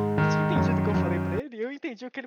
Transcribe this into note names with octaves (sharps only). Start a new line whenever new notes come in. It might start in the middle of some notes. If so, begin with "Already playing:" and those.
Already playing: G#2 D#3 G#3
D#3
F#2
F#2